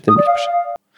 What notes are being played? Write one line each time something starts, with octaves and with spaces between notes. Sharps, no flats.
D#6
D5
F5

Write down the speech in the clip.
тим більше.